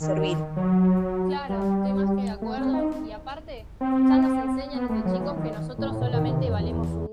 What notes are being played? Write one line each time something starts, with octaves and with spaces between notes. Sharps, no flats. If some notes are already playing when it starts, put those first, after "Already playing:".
Already playing: D#3
F#3
G3
A3
C4
D#4
C4
B3
A3
F#3
E3
D#3
A2
A2
B2
D#3
C3
F#2
E2